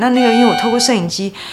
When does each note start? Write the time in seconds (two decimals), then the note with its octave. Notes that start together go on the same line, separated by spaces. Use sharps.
0.14 F#5 G5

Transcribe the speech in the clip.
那那个因为我透过摄影机，